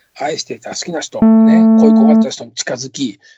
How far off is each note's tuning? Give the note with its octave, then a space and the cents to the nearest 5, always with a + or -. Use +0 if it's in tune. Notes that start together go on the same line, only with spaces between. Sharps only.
A3 +20